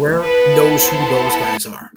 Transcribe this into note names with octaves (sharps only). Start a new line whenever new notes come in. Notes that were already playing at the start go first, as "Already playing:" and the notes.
B3 E4 A4 B4
C5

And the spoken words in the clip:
Sorare knows who those guys are.